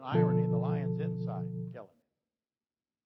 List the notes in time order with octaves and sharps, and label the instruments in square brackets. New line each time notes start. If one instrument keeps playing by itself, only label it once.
[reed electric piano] B2 D3 F3 A4